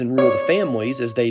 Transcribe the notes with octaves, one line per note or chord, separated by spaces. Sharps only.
C#5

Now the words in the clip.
and rule the families as they